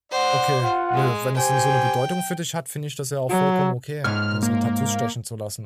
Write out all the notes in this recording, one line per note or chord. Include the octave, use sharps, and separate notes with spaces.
C5 D5 F#5
F4 F#5
G#3
G4 C5 G5 G#5
F#3
G#2 C#5 F6
A#3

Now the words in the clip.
Okay, nö, wenn es so eine Bedeutung für dich hat, finde ich das ja auch vollkommen okay, so, so Tattoos stechen zu lassen.